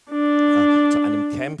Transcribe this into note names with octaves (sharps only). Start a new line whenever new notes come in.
D4